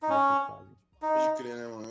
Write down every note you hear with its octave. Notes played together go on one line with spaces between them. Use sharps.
D#4
C#4
D#4